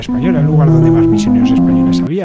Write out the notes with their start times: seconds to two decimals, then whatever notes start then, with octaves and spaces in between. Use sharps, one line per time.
0.09 B3
0.23 B3
0.37 D#3
0.52 D#3
0.67 E4
0.82 E4
0.97 E4
1.12 G#3
1.27 B3
1.42 C4
1.57 F3
1.72 C4
1.86 F3